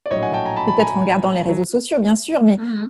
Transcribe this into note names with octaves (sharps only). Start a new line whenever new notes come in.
D5
A#1 A2 F#3 C#5 D#5
F#5 G#5
G5 A5
G#5 A#5
A5 B5
A5 B5
G#5 A#5
F#3